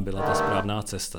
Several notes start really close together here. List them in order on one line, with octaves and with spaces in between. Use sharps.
D#3 D3 G2 A3